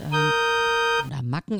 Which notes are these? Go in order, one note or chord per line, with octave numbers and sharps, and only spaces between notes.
A#4 D#6 G6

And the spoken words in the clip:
Ähm, oder Macken.